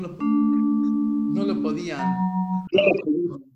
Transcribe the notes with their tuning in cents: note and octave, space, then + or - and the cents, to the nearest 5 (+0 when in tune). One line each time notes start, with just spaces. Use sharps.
A3 +0 D4 -20
F#3 +0 A#5 +25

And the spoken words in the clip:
lo, no lo podían.